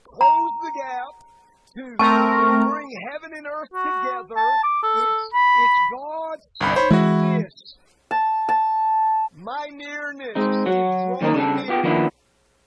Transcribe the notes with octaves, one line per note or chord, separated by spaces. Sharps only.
A#5
A3 C4 A#4 A5 C#6
F#4
A5
D6
A4
B5
G1 C2 B5
C5 C#5 B5
E3 G#3 E4 F#4
A5
A5
G#3 C4 D#4
F#3 F#4
F#2 D#3 A#3 B3 D#4
C#3 G3 D4 A4
B3 F4 G4
D#3 F3 A#3 B3 D4 E4